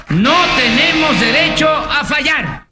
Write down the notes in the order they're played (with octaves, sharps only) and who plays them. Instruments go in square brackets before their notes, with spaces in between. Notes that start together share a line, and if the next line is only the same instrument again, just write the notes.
[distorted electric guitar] D#3 C4